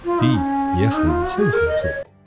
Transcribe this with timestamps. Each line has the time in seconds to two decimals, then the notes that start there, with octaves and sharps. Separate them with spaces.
0.05 F4
0.19 D#4
0.34 C#4
0.78 C#4
0.93 D#4
1.08 F4
1.23 F#4
1.38 G#4
1.53 A#4
1.68 D#5
1.82 C#5